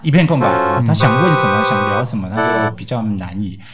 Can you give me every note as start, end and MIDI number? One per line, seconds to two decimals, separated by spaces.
0.40 0.78 61
0.40 0.78 65
0.40 0.78 66
0.40 0.78 69
0.40 0.78 72
1.00 2.00 67
1.00 2.00 71
1.00 2.00 72
1.00 2.00 85
1.00 2.00 87
2.37 2.68 64
2.37 2.68 69
2.37 2.68 74
2.37 2.68 78